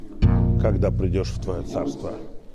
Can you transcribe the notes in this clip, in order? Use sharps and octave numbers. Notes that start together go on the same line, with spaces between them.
G#1 F2 A#2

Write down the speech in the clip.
когда придешь в Твое Царство.